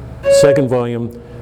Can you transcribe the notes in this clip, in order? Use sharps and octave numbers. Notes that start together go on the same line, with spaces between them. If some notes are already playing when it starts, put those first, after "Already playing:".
C#5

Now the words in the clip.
second volume,